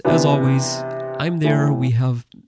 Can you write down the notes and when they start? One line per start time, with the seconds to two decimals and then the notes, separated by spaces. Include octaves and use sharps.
0.05 C3 E3 B3 D4
1.44 A2 E3 A3